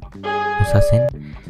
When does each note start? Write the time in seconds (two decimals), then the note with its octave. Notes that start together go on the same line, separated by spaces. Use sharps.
0.23 G#4
0.64 D5